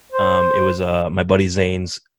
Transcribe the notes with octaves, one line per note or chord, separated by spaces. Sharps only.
C5